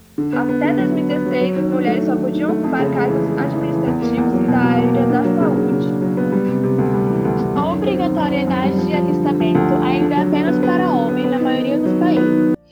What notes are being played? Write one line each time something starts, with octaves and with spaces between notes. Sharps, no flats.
D3
B3
B3
D3
F#3
D3
B3
F#3
F#3
D#3
D4
A3
D#3
D#3
D#3
A3
F2
C#3
G#3
E3
G#3
C#3
E3
E3
E2
A#3
E2
F#3
B2
B2
A#3
A#3
D4
F#3
C#3
C#3
C#3
D4
F#3
B3
G3
C3
C3
D2
G3
E3
D2
D2
F#2
D#3
C4
D#3
F#2
C4
F#2
G3
F3
F3
D3
D3
F3
D2
D3
F3
D3
F#3
D3
B3
B3
D3
D3
B3
B3
D#4
D#3
D#3
F#3
D#3
B3
D#3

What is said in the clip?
Até 2016, as mulheres só podiam ocupar cargos administrativos e da área da saúde. A obrigatoriedade de alistamento ainda é apenas para homem na maioria dos países,